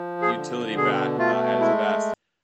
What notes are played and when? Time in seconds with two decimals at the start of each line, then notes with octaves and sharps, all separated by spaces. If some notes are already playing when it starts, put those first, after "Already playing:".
Already playing: F3
0.22 G#4
0.35 D3
0.77 B2 G#4
1.18 A3 F4
1.60 G#3 E4